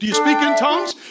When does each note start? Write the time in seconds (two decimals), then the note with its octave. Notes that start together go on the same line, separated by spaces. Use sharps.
0.12 D4 A4
0.24 G5
0.45 E5
0.69 F4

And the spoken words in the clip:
Do you speak in tongues?